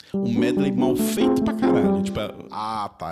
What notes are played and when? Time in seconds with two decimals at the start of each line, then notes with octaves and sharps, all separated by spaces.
0.14 G3
0.36 B3 D4 F#4
0.57 G3
0.78 B3 D4 F#4
0.99 A3
1.20 C4 F4 G#4
1.41 A3
1.62 C4 F4 G#4
1.83 G3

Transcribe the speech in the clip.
Um medley mal feito pra caralho. Tipo, Ah, tá.